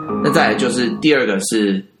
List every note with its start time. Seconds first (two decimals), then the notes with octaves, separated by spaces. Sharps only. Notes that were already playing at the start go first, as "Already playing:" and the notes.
Already playing: D#3 D#6
0.08 G#3 C4 D6
0.27 C#6
0.47 D#3